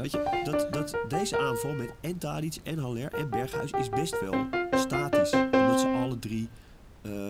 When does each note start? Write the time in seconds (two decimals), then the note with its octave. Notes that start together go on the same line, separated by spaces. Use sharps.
0.14 D4 D5
0.26 G5
0.33 F4 F5
0.53 D4 D5
0.73 D4 D5
0.94 A#4
1.13 G4
1.34 A#4
3.13 A#4
3.32 G4
3.53 A#4
3.74 G4
3.93 G4
4.13 A#4
4.33 C4 C5
4.53 F4 F5
4.73 C4 C5
4.93 F4 F5
5.13 D4 D5
5.33 C4 C5
5.53 C4 C5